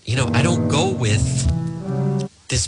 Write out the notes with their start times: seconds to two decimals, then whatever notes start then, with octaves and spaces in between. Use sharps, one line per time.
0.15 E2 G2 A#2 D#3
1.06 F1 A2
1.39 E3
1.80 C#3 F#3 G3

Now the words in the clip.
you know, I don't go with this